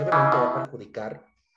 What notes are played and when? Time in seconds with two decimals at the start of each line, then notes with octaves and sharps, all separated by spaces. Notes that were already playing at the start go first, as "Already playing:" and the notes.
Already playing: G#4 D#5
0.12 C#3 E3
0.32 B2 E4